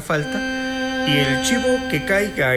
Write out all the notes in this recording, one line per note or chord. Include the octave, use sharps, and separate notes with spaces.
C4 G6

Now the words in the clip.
falta, y el chivo que caiga